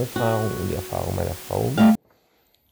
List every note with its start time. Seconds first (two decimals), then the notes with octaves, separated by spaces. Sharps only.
0.16 F#4
1.78 G3 A3 D#5 F5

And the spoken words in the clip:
Erfahrung und die Erfahrung meiner Frau